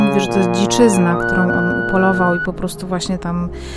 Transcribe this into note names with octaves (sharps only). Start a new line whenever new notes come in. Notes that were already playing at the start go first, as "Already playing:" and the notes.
Already playing: C#3 G#5
A#2
A#5
G#5
D#6
F#6
F#6